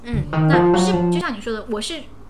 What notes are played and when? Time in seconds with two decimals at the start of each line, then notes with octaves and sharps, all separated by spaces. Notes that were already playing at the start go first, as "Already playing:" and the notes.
0.13 D3
0.33 D#3
0.53 F3
0.73 F#3
0.93 F3